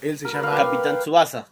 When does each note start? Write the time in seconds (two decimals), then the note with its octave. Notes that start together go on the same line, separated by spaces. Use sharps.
0.25 A#4
0.34 B4
0.43 F5
0.52 G4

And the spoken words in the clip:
él se llama Capitán Tsubasa.